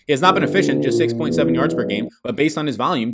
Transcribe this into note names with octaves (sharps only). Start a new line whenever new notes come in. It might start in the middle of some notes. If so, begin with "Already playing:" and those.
G1
D2
A#2
E2
B1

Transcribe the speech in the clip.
He has not been efficient, just 6.7 yards per game, but based on his volume,